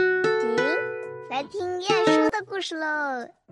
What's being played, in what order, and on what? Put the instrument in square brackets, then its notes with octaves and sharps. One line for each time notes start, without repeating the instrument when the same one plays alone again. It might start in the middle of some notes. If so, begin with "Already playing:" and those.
Already playing: [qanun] F#4
A4
B4
A4
D#4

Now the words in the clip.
行。来听晏殊的故事喽。